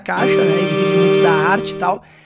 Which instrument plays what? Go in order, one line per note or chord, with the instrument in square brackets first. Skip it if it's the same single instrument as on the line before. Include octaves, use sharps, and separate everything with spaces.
[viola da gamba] D#3 G3 G4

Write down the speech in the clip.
caixa, né? E vive muito da arte e tal.